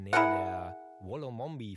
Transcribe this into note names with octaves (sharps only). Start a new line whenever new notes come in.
E4 G#4 A#4 F#5